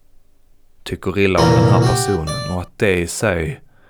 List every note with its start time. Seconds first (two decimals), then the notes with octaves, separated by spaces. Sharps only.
1.38 C2 A#2 E3 C#4 A#4
1.82 F#4 G4
2.27 D5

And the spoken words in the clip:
tycker illa om den här personen och att det i sig